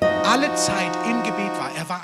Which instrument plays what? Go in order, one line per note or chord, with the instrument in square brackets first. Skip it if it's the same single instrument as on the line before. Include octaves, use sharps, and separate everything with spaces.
[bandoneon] F3 D#4 F#4 [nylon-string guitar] D#5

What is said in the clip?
alle Zeit im Gebet war. Er war